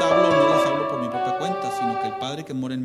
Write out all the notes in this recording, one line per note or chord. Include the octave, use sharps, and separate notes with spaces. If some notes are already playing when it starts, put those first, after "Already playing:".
Already playing: E4 C#5
D5
C#5
D5
F#4
G4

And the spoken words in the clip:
hablo no las hablo por mi propia cuenta, sino que el Padre que mora en